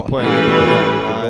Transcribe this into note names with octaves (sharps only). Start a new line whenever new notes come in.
E3 G3 A3 C#4 G4 B4